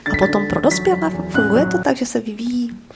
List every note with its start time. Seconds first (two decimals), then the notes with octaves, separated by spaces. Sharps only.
0.06 D3 A6
0.14 B6
0.22 A6
0.28 D3
0.49 E2
0.71 F#3 B6
0.93 F#3
1.13 E2
1.34 A1 F#6
1.56 F#3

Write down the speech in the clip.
a potom pro dospělé. Funguje to tak, že se vyvíjí